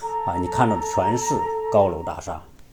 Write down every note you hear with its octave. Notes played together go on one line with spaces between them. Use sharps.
A4 A#5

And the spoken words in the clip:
啊，你看到的全是高楼大厦，